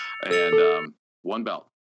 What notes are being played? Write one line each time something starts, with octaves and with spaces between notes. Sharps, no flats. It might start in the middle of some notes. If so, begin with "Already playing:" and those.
Already playing: E6 A6 C#7 F7
A4 E6 A6 C#7 F7
A4